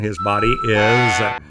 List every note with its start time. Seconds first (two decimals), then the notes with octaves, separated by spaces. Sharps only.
0.17 E6
0.76 B2 F#5 A5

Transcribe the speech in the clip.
His body is